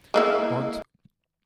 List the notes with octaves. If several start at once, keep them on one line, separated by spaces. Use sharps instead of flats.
G#3 A#3 E4